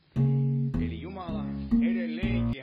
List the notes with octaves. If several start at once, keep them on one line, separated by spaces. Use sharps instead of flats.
C#3 A#3
E2 E3
C#2
A#3
A#1